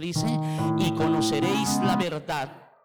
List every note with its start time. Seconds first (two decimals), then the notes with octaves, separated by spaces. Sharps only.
0.15 D#3
0.58 A2
1.00 A2
1.41 C#3 B3
1.53 C#4
1.65 G#3 B3
1.83 C#3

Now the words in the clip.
dice, y conoceréis la verdad,